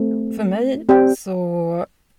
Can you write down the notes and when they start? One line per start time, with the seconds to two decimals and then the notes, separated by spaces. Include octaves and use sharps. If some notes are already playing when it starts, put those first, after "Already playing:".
Already playing: A3 C4
0.89 C4 G4 D5 G5